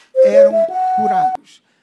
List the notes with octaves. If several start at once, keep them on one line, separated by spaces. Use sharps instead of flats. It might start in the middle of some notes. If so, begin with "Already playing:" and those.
C5
C#5
E5
F#5